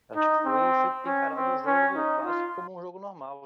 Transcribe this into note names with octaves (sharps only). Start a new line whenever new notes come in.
D#4
C4
C#4
C4
C#4
D#4
F4